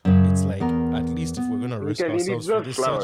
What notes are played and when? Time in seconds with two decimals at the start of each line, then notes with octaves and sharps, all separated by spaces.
0.05 F#2 C#3
0.60 E2 B3 A#4
1.37 B3